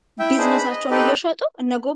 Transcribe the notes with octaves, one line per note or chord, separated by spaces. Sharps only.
E4 E5 G5
D4 D#4 G#4 B4 C5
B5
D#5
C4 D#4 G4 A4 B4 D#5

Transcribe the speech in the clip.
ቢዝነሳቸውን እየሸጡ እነ